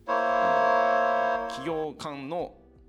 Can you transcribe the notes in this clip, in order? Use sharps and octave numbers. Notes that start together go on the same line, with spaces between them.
A#3 E4 C5 C#5